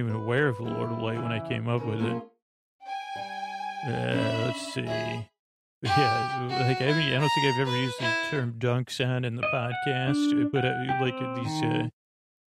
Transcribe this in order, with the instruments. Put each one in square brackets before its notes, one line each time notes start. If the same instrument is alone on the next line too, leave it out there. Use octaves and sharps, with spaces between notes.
[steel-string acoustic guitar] B4
G3 A#3 E4
C#3 E3 E4
C#3 D#4 E4 A#4 A#5
A3 A#3 C#4 F4 G#4 A#4
[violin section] G5 G#5
[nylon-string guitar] G3
[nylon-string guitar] C#4 D4 D5 [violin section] E5 B5
[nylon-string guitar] F#3 E5 [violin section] G#4 G#5 B5
[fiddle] G4
F#4
E4
A#5
B4
E4
[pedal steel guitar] D#5
F#5
D4
F#5
G4
C4
D#3